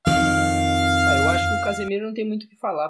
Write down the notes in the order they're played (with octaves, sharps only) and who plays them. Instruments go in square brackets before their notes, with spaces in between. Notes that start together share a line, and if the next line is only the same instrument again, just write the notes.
[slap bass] F2 D#3 [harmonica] F5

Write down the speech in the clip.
Ah, eu acho que o Casemiro não tem muito o que falar.